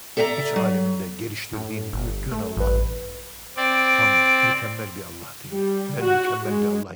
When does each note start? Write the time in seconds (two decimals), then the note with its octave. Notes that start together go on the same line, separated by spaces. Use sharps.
0.17 A4 D5 E5 G5 A#5
0.56 F#3
1.53 A2
1.93 G1
2.32 A3
2.57 A1 G2 B4
3.57 C4 D5
5.52 G3
6.01 F#4
6.43 G#3